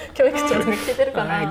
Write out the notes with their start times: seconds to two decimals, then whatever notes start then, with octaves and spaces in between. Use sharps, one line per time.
0.33 D4